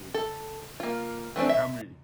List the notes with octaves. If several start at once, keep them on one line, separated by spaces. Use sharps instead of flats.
A4
A#3 F4
E3 A3 C4 D4
E5